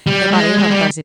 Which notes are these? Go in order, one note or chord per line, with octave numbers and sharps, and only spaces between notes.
G3
G#3
G#3
G3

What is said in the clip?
joka irrottaisi